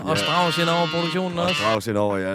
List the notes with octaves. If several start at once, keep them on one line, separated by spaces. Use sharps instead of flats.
F3
D#3
D3